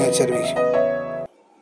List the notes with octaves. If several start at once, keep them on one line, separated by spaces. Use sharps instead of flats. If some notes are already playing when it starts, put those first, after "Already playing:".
Already playing: E2 C#3 F#3 B3 B4 D#5
D#5
E5
B4 D#5
C#5 E5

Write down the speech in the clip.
el servicio?